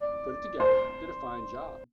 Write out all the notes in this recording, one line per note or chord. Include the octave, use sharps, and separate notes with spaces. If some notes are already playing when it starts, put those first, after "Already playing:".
Already playing: D5
C5